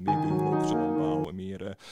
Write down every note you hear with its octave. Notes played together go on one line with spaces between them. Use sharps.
D#3 G#5
F#3
D#4
A#3
D#3